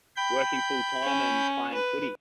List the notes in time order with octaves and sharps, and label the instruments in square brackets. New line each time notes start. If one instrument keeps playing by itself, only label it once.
[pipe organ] G5 B5 G6
[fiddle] C#4
B4